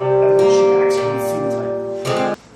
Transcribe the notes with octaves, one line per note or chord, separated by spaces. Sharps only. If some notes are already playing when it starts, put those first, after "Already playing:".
Already playing: C3 G3
A#3
A#2 G3
D3 F3 G#3 C4
C4